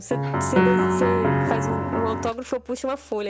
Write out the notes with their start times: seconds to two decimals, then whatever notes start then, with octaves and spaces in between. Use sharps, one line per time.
0.11 C#3
0.34 F#2
0.56 F#3
0.79 F#2
1.02 F#2
1.25 C#3
1.47 C#3
1.70 F#2
1.93 F#2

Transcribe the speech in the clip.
Você faz o, o autógrafo, eu puxo uma folha.